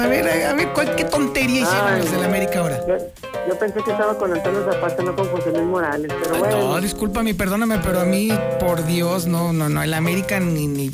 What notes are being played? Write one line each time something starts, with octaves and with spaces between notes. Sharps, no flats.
F3 G#3
E3 G3
C#3 F3
F3
E3 G3
C#3
C3
C3
C3 E3
C#3 F3
F3 G#3
C4
G3 A#3
C#4
G#3 C4
G3
C#3 F3
C3 E3
C#3
C3
C3
G#2
C#3 F3
C3 E3
C3 E3
C3
C#3
C3
C3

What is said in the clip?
A ver, a, ver, ¿cuál, ¿qué tontería hicieron Ay, los del. América ahora? Yo, yo pensé que estaba con Antonio Zapata, no con José Luis Morales, pero Ah, bueno. No, discúlpame, perdóname, pero a mí, por Dios, no, no, no, el América ni, ni